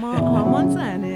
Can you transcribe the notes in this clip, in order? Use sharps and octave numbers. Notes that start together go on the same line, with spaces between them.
E2 B2 E3
C#3 F#3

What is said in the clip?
wir, hauen wir uns eine